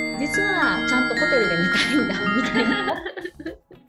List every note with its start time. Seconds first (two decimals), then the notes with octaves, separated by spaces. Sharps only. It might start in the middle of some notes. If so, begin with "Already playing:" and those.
Already playing: D#3 A#3 D#4 C7
0.14 D#3
0.34 D#3 G#6
0.55 D#4
0.62 F6
0.76 A#3
0.89 C7
0.96 D#3
1.17 F3 A#6
1.37 F4
1.44 F6
1.58 C4
1.72 F6
1.79 F3
1.99 C3 F6
2.20 G#3
2.26 D#6
2.41 D#3
2.55 C7
2.61 C4